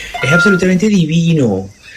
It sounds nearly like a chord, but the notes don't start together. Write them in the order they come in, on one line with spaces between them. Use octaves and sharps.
F5 B5 F6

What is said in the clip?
Es absolutamente divino.